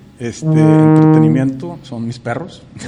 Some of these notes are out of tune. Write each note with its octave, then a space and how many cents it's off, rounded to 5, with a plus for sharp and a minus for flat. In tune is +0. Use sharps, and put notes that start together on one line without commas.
D#3 +5